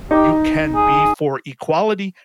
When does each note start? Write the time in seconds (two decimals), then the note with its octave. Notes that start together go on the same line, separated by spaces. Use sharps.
0.11 D#4 G4
0.75 G#4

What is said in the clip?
You can be for equality.